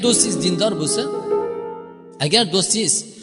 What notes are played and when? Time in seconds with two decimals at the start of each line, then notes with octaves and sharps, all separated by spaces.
0.04 F3 G#3 C4 D4 E4
0.25 C#4
0.44 G4
0.66 G#4
0.76 G4
0.87 G#4
1.13 A4
1.22 G#4
1.31 A4
1.41 A#4